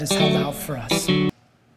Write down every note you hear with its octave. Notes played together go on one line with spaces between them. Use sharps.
G3
F#3 A3
E3 G3
D3 F#3